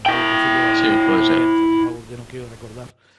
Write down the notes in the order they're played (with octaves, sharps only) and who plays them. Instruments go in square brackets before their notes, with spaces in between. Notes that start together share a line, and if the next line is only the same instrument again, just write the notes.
[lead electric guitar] E4 G5